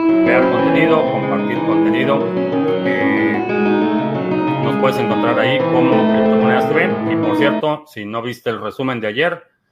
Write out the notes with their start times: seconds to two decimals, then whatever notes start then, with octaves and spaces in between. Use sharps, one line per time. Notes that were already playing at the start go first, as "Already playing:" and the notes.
Already playing: E4
0.09 F#3
0.26 C4
0.42 C#4
0.58 E3
0.74 A3
0.90 C4
1.07 C#3
1.22 G#3
1.39 D#4
1.55 E3
1.71 G#3
1.88 A3
2.03 D#3
2.20 F#3
2.37 C#4
2.52 D#3
2.68 F#3
2.85 C#4
3.01 A2
3.17 G#3
3.34 F#4
3.49 G#3
3.65 D#4
3.81 A3
3.98 C#3
4.15 F#3
4.31 D#4
4.47 C#3
4.63 G#3
4.79 G#4
4.95 G#3
5.11 D#4
5.27 C4
5.44 C3
5.60 E3
5.76 D#4
5.92 A3
6.09 C4
6.26 A3
6.41 C3
6.58 D#3
6.73 G#3
6.90 A2
7.06 E3
7.23 D#4
7.39 A3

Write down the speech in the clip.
crear contenido, compartir contenido. Eh, nos puedes encontrar ahí como Criptomonedas TV. Y por cierto, si no viste el resumen de ayer,